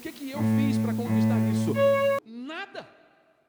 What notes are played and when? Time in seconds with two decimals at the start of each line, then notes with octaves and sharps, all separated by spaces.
0.35 A2
1.04 A2
1.76 C#5